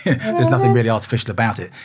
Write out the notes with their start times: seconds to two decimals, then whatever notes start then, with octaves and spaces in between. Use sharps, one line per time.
0.22 A3
0.31 F4
0.40 E4
0.48 F4
0.57 G4